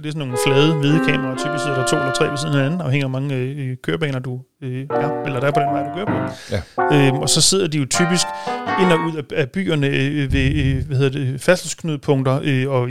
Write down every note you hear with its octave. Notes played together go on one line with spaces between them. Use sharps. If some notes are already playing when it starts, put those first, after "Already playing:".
G#4 B4
C4 G4
F4 D5
B2 D4 F#4 A#4
F5
G2
B1 G#2 C3
C4 F#4 F5 F#5 A5
G3 F4 D#5 F5 G5
A5
B3 G#4
A#3 D#4 F#4 G#4 A4
F#4 A#4 F#5 G#5
F#1 D#2 C#3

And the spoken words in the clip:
Det er sådan nogle flade, hvide kameraer, typisk sidder der to eller tre ved siden af hinanden, afhængig af mange øh, kørebaner, du øh, er, eller der er på den vej, du kører på. Ja. Øh, og så sidder de jo typisk ind og ud af, af byerne øh, ved øh, hvad hedder det, færdselsknudepunkter øh, og